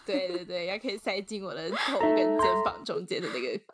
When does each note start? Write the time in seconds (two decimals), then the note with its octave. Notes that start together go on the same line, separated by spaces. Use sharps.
2.01 D#4 A4 E5 A#5
2.39 A#5 C6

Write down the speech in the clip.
对对对，要可以塞进我的头跟肩膀中间的那个